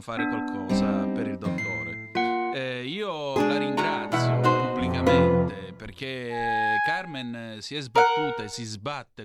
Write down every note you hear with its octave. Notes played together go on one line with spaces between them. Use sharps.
B3 D4
G3 C4 D#4
F2 D#3 C4
A2 C7
A#3 F4 F#5
G#3 D4 G#4
A2 F#4 A#5
E2 B2 E4 F#5
D#4 F#4 C5
F2 C3
C#4 F4 B4
G#5
A#4 F#5